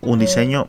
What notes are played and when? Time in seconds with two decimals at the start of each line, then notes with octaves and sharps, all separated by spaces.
0.03 B3
0.08 D4
0.14 F4
0.19 F#3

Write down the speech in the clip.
un diseño